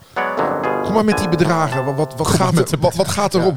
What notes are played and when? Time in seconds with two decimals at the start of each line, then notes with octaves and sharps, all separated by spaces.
0.16 F#3 G#3 B3 C#5 D5 F#5
0.37 G1 F2 A#2 D3 F#3 D#4
0.64 G1 B2 F4 G#4
1.12 A#1 D3 B3 G#5
1.45 A2
1.72 C3 A5